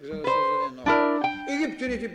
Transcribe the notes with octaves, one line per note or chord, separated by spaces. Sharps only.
B4 C5
D4 E4 A#4
G5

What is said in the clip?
за да създаде нов род. Египтяните